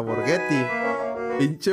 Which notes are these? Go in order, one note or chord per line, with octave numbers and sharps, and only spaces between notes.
D#4 F#4 B4
G#5
B4
E5
A#3
B4
C#4 A#4 C#5
A#3 C#5 E5
A#3 F#4 A#4
F#4 B4